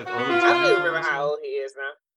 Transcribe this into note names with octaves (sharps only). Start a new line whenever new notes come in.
F#4
B3
F4
F4